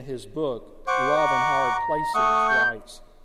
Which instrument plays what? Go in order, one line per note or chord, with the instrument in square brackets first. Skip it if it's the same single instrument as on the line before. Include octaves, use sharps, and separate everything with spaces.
[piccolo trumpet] C5 [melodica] F#5 C#6 D6
[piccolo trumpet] A#5
A#5
[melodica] A3 F#5 C#6 [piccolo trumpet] D#6
[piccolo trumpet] G6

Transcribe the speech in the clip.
his book, Love in Hard Places writes